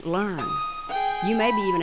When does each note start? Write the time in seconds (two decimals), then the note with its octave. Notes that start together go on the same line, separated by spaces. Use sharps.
0.38 D#6
0.89 G#4 G5
1.41 B5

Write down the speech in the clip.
learn. You may be even